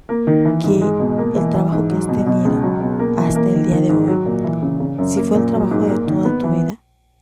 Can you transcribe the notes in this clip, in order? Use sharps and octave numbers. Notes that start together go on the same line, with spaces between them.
A#3
D#3
E3
G#2
G#3
B2
A#3
E3
E3
G#2
F#3
B2
B2
C#2
F#3
B2
A#3
E3
A#3
D#3
D#3
G#2
F#3
A#2
E3
C#3
C#3
F#2
A#3
A#2
F#3
G#2
A#3
D#3
B3
E3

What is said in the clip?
que el trabajo que has tenido hasta el día de hoy, si fue el trabajo de toda tu vida,